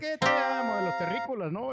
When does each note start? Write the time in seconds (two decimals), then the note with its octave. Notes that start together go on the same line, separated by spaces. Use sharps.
0.22 C4 G4 F5 A#5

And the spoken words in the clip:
que te amo, de los terrícolas, ¿no?